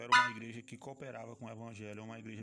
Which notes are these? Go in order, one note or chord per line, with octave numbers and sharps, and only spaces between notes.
B5 D#6 F6 F#6 A6 C7